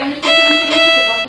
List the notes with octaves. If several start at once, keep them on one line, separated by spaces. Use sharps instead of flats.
E5
E5